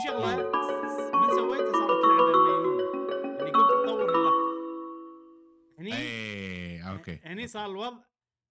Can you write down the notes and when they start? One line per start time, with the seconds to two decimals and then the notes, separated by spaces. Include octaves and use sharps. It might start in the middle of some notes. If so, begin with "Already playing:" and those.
Already playing: F#5 A5
0.08 A4 C#5
0.23 F#4
0.38 A4 C#5
0.53 D4 B5 D6
0.69 G#4 C#5
0.83 D4
0.98 G#4 C#5
1.13 C#4 A5 C#6
1.28 F#4 A4 C#5
1.43 C#4
1.59 F#4 A4 C#5
1.73 E4 B5 D6
1.89 B4 B5 D6
2.03 E4 C#6 E6
2.19 B4 B5 D6
2.34 F#4 C#6 E6
2.49 C#5
2.64 F#4
2.79 C#5
2.94 C#4
3.08 G#4 C#5
3.24 C#4
3.40 G#4 C#5
3.54 C#4 C#6 E6
3.69 G#4 B4
3.84 C#4
3.99 G#4 B4
4.08 E6
4.14 E4 B5 D6
4.24 C#6